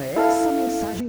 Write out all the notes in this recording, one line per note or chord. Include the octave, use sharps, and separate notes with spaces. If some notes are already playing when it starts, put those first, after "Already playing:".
E4 A4 F5